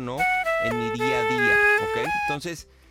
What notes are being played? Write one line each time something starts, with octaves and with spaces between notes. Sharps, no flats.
F#5
E5
A4
A4
G#4
A4
G#5